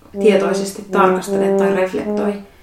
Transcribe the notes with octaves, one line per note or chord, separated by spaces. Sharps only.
G3
F#3
G3
G#3